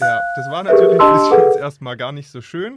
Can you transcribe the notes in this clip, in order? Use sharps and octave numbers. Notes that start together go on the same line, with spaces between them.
F5 F#6
G4 G#4 A#4 B4 E5
D4 G4 D#5 A5 C6 E6
G#4 A4 B4 F#5